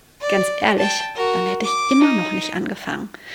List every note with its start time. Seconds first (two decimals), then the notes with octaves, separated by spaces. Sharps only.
0.21 D5
0.78 G5 A5
1.15 F#4 A#4
1.64 D6
2.00 D#4